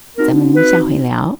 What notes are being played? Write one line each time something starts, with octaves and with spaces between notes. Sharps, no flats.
C4 D#4 F#4 A#4
C4 D#4 F#4 B4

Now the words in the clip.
咱们下回聊。